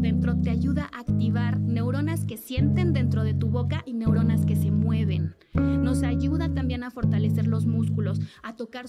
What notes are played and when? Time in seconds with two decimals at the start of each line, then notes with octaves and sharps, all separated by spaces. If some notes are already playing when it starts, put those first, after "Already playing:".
Already playing: E2 D#3 F#3 B3
1.08 G#2 D#3 G#3
2.57 F#2 C#3 G#3
4.06 F#2 D#3 G#3
5.55 E2 D#3 A3 C#4
7.03 G#2 D#3 A3